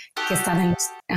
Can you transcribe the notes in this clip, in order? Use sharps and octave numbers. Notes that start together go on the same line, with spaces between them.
F#4 G4 A4 D#6